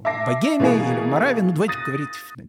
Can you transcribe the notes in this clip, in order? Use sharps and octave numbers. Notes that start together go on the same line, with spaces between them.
E5 A5 D6 A#6 C7
B2 E3 A#3 B3 G#4
D#6 F#6 A6 A#6 D#7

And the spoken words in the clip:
Богемии или в Моравии. Ну, давайте говорить на